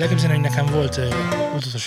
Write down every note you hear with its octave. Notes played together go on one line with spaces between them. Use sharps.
B2
E2
F3
D4